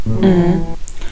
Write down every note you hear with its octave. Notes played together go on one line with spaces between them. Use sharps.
A2
F#3
E3